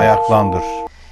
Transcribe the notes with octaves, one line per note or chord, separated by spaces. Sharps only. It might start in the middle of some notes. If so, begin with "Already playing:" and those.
Already playing: A#4 F5 A5
E4